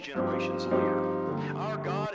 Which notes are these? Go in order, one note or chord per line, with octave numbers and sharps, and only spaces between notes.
G2 F3 C4 D#4 G4
G2 F3 C4 D#4 G4
D3 G3 A#3
D3 G3 A#3